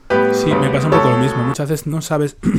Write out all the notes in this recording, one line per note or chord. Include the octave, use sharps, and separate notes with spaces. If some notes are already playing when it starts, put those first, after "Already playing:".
A2 G3 B3 G4 B4
D2 C#3 G3 B3
C#2 B2 A3 A4 C#5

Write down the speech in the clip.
Sí, me pasa un poco lo mismo. Muchas veces no sabes